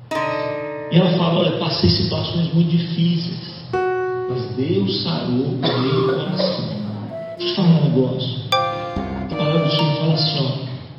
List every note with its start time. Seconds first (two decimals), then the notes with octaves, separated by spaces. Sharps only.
0.11 D3 D#4
3.73 F#4
5.60 G#4
5.84 G4
6.24 F#3
6.70 G#3
7.10 E5
7.39 F4
7.57 D#3
8.52 F4 C5 G5 D6
8.96 C2 F#2 C3
9.32 D#3 D5
9.79 A#5
10.09 F4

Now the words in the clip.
E ela fala: Olha, passei situações muito difíceis. Mas Deus sarou o meu coração. Deixa eu te falar um negócio. A palavra do Senhor fala assim, ó.